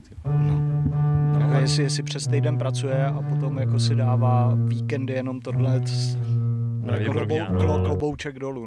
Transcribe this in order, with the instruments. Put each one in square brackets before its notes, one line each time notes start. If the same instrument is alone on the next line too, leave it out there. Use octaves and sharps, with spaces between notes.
[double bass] D3
D3
B2
D3
D3
A#2
B2
A#2
G#2
F#2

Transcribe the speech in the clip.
Ty. No. No, jako a... jestli, jestli přes týden pracuje a potom jako si dává víkendy jenom tohle no, jako klobou, ano, klo, ale... klobouček dolů.